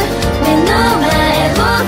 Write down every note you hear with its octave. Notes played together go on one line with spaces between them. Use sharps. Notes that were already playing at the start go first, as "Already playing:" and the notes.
Already playing: A2 C#4
A#3
F3
C#4 A5 C#6
A#3
A#2
A#2 G5 A#5
F3
C#4
C#4 E5 G5